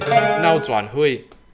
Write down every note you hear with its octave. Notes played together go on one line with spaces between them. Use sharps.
G3
D3
A#3
G#3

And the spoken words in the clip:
闹转会